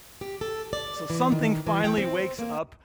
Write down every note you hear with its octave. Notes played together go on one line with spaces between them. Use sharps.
G4
A4
D5
E3
D#3
E3
G5
C4
A#3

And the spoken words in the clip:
So something finally wakes up